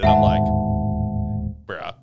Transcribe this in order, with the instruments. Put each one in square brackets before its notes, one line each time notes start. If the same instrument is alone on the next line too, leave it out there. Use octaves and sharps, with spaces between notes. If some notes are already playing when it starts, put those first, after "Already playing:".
[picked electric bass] D1 D#2 G#2 [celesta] E5 F#5 A5